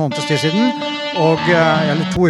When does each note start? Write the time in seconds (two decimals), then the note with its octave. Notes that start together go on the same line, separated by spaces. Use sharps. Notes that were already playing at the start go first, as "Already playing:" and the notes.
0.12 D4
0.82 D4
1.16 A5
1.37 D#2
1.63 E5
1.74 F#3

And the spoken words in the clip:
måneds tid siden. Og, eh, eller to